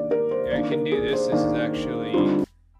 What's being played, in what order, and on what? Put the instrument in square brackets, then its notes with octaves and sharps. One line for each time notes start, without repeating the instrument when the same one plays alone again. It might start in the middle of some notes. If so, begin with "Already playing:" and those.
Already playing: [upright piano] D#3 A#3 D4 [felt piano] D5
[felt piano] A#4
C5
[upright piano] D#3 A#3 D4 [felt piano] D5
[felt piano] A#4
G#4
C5
[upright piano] D#3 A#3 D4 [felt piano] D5
[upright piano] D3 G3 C4 D#4 [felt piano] F4